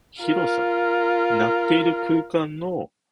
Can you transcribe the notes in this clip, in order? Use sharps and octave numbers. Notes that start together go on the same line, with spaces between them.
F4 A#4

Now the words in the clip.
広さ。鳴っている空間の